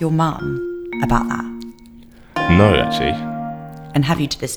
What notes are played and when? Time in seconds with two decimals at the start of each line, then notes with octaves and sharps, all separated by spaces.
0.39 F4
0.93 A#3
2.36 D#3 A#3 C#4 F4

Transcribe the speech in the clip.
your mum about that? No, actually. And have you to this